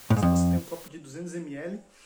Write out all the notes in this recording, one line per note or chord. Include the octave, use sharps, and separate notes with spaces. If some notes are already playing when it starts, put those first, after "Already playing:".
A2
G#2
F2